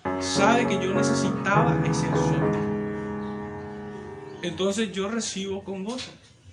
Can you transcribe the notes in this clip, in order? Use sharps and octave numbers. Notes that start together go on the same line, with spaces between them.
F#2
C#3 F#3 A#3 C#4
F#2
C#3 F#3 A#3 C#4
E1
D#2 C#3 E3 B3
E1
D#2 C#3 E3 B3
G#2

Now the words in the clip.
sabe que yo necesitaba ese azote. entonces yo recibo con gozo